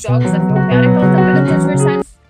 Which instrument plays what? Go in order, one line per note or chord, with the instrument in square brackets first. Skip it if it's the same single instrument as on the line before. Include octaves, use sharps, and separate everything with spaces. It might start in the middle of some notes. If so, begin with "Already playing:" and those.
[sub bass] B2 [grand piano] B3
[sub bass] E3 [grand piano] F#3
[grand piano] F#3
[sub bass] C#3
[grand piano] F#4
[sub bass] B2 [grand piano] B3
[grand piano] F#3
[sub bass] C#3 [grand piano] F#3
[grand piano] F#4
[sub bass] C#3 [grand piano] C#4
[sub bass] C#3 [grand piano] F#3
[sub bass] E3
[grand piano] F#3
[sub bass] C#3
[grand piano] G#4